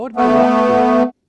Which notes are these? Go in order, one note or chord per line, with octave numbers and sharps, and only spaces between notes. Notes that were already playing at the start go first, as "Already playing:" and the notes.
A3 B3